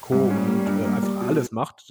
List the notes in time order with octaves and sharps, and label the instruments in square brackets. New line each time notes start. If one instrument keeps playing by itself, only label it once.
[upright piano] G#2 [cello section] G3
[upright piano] C#4
A#3
G2
A#3
G3
B2